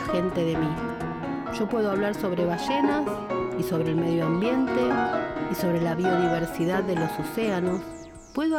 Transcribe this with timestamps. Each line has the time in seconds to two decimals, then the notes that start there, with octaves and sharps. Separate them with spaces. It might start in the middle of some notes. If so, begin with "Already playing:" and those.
Already playing: C#3 B4 C#5
0.08 D#4 D#5
0.31 C#3
0.55 E2
0.77 A#3
1.00 E2
1.23 C#4
1.46 A#3 E5
1.69 C#4
1.92 D#3
2.15 D#3
2.38 G#3
2.53 G#5
2.60 C#4
2.68 A#5
2.84 G#3 G#5
3.06 G#3 D#5
3.29 B2 C#5
3.52 B2
3.75 B2
3.98 C#4
4.21 A#3 C#5
4.44 A#3 E4
4.67 A#3 F#4
4.83 D#5
4.90 A#3 G#5
4.98 F#5
5.13 D#4 E5
5.36 D#3
5.59 D#4
5.82 A#3
6.04 D#3 F#5
6.13 E5
6.21 F#5
6.27 E4
6.51 C#4
6.74 G#3
6.96 D#3 G#5
7.19 D#3
7.42 D#3
7.65 E4